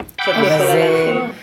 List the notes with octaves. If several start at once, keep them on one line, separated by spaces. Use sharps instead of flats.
F#5 G5 B5 D6 E6 G6
F#4 A#4
F#5 C#6
A#3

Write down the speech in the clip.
שאת לא יכולה להכיל.